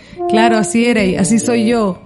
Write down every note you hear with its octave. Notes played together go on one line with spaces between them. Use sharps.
F4
B3
D3
A#2